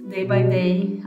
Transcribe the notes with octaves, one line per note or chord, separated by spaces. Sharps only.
B2